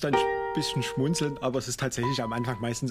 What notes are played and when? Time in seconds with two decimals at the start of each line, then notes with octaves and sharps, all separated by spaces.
0.13 G4 A#4 A#5 A#6
2.03 B5